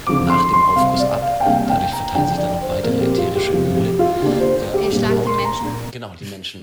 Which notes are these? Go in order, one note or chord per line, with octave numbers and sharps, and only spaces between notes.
D3 F3 C4 D6
C6
C6
C3 G3 C4 F5
D5
F5
G5
C3 G3 A#3 D4 F5
G5
A#5
D3 F3 D4 G5
D5
C5
A#2 F3 C4 A#4
G4
F4
G4
F2 C3 F3
G4
F4
D3 A#3 D4 G4
C5
G4
A#2 G3 D4 G4
A#4
C6
A#5
A#2 A#3 D4